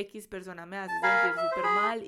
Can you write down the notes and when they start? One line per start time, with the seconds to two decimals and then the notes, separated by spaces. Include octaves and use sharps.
0.88 A5
1.03 A#4 F5 G#5 B5
1.37 E5
1.52 C5
1.63 G#4 B5